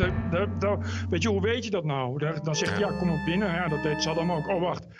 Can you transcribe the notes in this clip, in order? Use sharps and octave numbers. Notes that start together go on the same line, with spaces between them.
F#2 A3 A#3
G3
F3 G#4 A#4 A5
D2 G3
D#4 A5
C#3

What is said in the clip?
dat, dat, weet je, hoe weet je dat nou? Dan zeg je, ja. ja, kom maar binnen. Ja, dat deed Saddam ook. Oh, wacht.